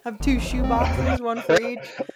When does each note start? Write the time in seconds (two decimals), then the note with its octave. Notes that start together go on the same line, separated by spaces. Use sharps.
0.20 G1
0.36 A#1
0.50 G1
0.64 C4
0.77 D#2
0.95 E2